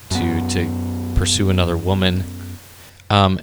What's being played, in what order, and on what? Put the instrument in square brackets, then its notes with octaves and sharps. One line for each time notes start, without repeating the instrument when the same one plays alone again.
[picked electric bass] F#2 B3